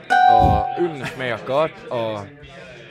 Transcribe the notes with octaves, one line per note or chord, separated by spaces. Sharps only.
F#5 G5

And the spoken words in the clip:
Og øllen smager godt, og,